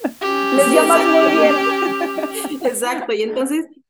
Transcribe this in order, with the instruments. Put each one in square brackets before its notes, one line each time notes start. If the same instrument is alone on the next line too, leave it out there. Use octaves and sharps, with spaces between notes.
[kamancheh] C#4 G4